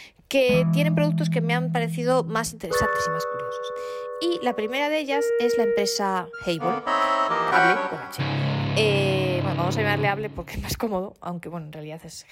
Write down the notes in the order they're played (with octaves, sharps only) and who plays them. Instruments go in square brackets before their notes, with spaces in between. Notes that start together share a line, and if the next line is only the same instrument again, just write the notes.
[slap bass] E3 G#3
[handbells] G#4 B4 D5 C#6 E6 A6
[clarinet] A#4
[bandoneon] F6
D3 A#3 B3
C4 D#4 C#5 D#5 E5 B5
E3 F3 A#3 G4 A#4 D#5
C#4 F#4 F#5 G5 B5 C#6
F#3 G3 D4 C#5
[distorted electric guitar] C#2 G#2